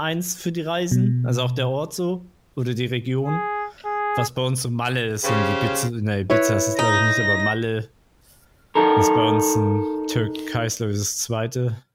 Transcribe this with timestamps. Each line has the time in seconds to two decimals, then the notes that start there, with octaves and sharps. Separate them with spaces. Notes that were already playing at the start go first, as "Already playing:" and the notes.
0.91 B2
3.25 G#4
3.85 G#4
5.24 C#3 G4 C5 F5
6.30 E4 B4 C#5
6.79 D#4 A#6
8.75 D#4 A4 A#4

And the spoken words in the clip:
eins für die Reisen. Also auch der Ort so oder die Region. Was bei uns so Malle ist und die Pizza, ne, Ibiza ist es glaube ich nicht, aber Malle ist bei uns ein Türkei, glaube ich das zweite,